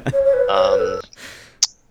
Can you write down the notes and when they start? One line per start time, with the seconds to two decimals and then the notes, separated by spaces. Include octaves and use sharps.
0.13 C#5
0.25 C#5
0.33 B4
0.55 C#5
0.67 B4
0.79 A4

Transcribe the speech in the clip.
um,